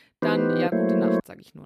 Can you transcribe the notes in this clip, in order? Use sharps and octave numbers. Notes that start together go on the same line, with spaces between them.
E3 B3 D#4 G4 B4 C5
F#3 A3 A#3 E4 C5 C#5